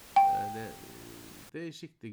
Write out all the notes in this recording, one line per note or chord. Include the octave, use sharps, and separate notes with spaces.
G5